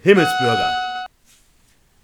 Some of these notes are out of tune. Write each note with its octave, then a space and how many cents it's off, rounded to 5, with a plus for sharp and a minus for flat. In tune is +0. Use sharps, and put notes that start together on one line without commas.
F#5 +0 D#6 +45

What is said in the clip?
Himmelsbürger.